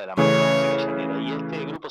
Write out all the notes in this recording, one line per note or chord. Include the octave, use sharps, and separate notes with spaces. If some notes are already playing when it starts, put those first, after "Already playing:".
C#3 E3 A3 C#4 C#5